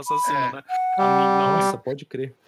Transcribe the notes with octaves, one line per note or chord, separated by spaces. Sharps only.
B5
F#5
G3